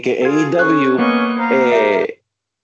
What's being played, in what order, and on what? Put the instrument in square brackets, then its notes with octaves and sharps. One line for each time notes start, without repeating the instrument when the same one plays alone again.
[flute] F4 [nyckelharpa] F#4 G#4 [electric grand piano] A4 G#6
[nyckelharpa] C#4 [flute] C#6 [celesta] F#6
[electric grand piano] A#3 B3 [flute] C#4 [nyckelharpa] D#5 C#6
[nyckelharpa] C5 F5 [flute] A#5
[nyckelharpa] G4 A#4 [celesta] E5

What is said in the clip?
que AEW eh,